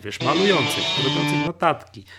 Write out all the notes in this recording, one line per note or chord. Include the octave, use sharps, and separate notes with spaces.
E3
F#3
D3
E3
F#3
D3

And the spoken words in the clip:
wiesz, malujących, robiących notatki,